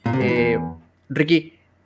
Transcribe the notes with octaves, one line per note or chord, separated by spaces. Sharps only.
A#2
C3
G#2
E3
E2